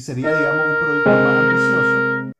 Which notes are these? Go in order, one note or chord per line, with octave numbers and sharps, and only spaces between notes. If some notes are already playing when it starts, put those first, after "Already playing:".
D#4 A#4
C3 G#3 C4
A#4